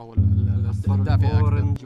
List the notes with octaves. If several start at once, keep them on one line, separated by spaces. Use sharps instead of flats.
F2 G#2
G2
F2 G#2
F2 G#2